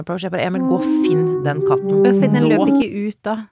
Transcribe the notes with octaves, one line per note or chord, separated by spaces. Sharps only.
C4
D#4
F#4
C#3
G4
G3
G#3
D#4
C#4